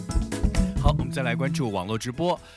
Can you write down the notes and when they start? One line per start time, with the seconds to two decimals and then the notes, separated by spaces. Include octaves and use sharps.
0.16 A3
0.43 G#3
0.57 F#3
0.76 C#3
0.86 D3
0.99 E3